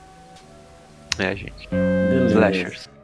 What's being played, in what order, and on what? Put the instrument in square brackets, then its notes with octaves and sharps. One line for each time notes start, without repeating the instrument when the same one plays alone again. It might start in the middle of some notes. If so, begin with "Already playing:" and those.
[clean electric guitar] F#2 [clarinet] C5